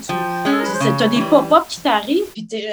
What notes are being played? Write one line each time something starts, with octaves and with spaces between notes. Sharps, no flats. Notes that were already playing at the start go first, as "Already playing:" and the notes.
F3 G5
G#3 C#4
A4
A#4
B4
C5
C#3 C#5
E3 G3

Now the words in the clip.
Tu, as des pop-up qui t'arrivent, puis tu